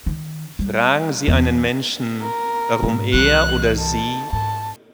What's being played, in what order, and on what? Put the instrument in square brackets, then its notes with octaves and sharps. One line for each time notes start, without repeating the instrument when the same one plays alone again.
[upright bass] D#3
G3
E2
[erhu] A#4
[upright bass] G#2 B2
[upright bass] C2 E3 [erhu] F#6
[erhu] A5
[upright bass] G#2 [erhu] A5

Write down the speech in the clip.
Fragen Sie einen Menschen, warum er oder sie